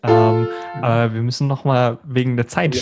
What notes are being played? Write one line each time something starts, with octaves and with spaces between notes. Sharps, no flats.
F4 A4